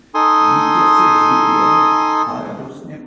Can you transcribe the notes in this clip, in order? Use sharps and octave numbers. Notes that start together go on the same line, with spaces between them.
D#4 A4 G#5 C6 D#6